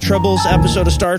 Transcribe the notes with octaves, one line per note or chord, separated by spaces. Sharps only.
F#2 E3
A#5
G#5 A5 E6
A1 D#2 A#2 D#3 F3
D2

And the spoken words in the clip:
Tribbles episode of Star